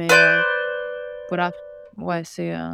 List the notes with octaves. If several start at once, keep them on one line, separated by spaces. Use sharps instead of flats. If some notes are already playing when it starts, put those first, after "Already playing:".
B4 C5 D5 G6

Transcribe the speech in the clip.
Et voilà, ouais, c'est